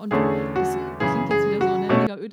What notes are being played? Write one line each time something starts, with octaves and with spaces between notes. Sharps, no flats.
E2 D3 A3 C#4 G#4
F#4
F#2 C#3 E3 G#4
G#4
F#4
B2 A3 C#4